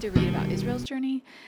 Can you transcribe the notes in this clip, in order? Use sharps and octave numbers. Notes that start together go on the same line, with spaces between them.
B2 D#3 G3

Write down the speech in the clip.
to read about Israel's journey